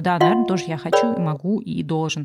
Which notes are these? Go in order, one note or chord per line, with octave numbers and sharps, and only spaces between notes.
F4 D#5 F5 F#5 C6
G#4 A#4 C#5 D5 G5 B5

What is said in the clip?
да, наверное, тоже я хочу, и могу, и должен.